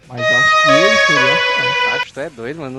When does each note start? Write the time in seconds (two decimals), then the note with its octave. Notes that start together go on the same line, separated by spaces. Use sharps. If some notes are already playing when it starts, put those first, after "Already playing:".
0.20 D#5
0.69 C#5
1.17 B4